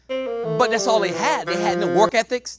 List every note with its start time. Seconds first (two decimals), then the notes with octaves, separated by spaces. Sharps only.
0.10 C4
0.27 A#3
0.45 A3
0.63 A3
0.79 G3
0.97 F3
1.13 E3
1.48 F3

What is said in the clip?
But that's all they had. They had no work ethics.